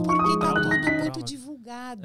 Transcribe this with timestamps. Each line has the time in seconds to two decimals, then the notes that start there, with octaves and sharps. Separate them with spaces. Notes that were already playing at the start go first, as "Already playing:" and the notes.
Already playing: F3 D#4
0.09 C#6
0.19 D#6
0.24 G#3 C#6
0.41 D#6
0.56 D#3 F#6
0.71 A#6
0.87 D#4 B6